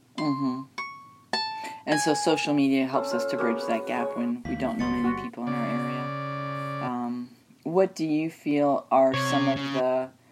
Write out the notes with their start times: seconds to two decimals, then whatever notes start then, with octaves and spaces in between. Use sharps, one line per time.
0.18 C6
0.78 C#6
1.33 A5
1.92 G#5
2.93 C#4 A4 C5
3.11 F4
3.38 A#3 B3 F#4 G#4
3.60 B4
3.96 G#3 C#5
4.45 D#2 A3 F5 B6
4.79 D1 C#2 F#3 B3 G4 C6 A6 C#7
5.04 G1 C3 G3 F#4
5.47 C#3 D5
9.14 C3 C#5
9.57 C#3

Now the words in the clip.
Mm-hmm. And so social media helps us to bridge that gap when we don't know many people in our area. Um, what do you feel are some of the